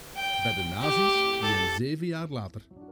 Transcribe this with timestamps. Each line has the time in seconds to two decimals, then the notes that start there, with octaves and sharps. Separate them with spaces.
0.16 G5
0.80 G4
1.42 A4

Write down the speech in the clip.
Bij de nazi's die hem zeven jaar later